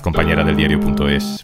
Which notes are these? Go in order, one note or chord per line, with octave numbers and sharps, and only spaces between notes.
C3 G#3 G4 A4